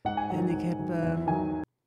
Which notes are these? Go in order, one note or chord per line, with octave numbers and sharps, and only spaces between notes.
G#2 F#5
G#5
D#3 F#3 F#5
G#2
D#3 F#3
E2 E5
D#3 F#3 G#5